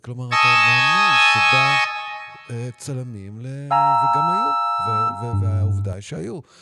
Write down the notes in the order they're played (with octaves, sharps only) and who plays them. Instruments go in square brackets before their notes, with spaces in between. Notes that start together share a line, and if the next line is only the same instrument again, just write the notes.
[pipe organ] D#5 G#5 A5 C#6 D#6 E6
[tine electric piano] F5 G#5 A#5 [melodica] E6
[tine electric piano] G2